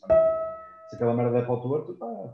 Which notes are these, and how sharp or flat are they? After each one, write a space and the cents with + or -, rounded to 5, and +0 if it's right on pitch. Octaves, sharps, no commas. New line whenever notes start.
E5 -35